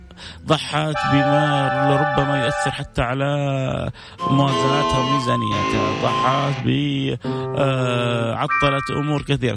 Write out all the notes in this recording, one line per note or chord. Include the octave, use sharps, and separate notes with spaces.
D5 G5 G#5 E6 F#6 A6
A#2 C#3 F3 C6
E2 A4 E5 C6
A1 C#3 C5
C6
C3
D6 E6 G6 A#6 D7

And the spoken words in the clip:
ضحت بما لربما يؤثر حتى على موازناتها وميزانياتها. ضحت ب عطلت أمور كثيرة.